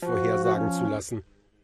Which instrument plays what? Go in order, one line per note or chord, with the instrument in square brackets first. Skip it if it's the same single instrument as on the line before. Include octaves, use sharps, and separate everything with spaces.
[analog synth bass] F3 [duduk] F#4
[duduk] F#4
C#4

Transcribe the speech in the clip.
vorhersagen zu lassen.